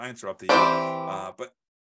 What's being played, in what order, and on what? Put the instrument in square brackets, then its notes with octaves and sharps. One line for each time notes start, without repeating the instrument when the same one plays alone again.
[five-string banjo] E3 C4 G4 D5